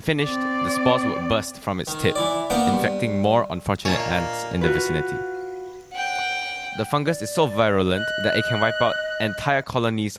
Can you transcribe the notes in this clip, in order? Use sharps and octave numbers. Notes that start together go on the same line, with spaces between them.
C4 D5
D#3
E3 E4 D5
A#3 B3 D4 F#5 G5
G2
A#2 A#3 D4 C#5 D#5 G#5 A6 E7
F4 F#4 B4
F#5 G5
D5
D#5 F#6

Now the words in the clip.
finished, the spores will burst from its tip, infecting more unfortunate ants in the vicinity. The fungus is so virulent that it can wipe out entire colonies